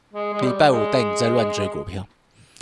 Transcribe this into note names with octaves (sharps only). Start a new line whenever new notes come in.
G#3
G#3
G3
G#3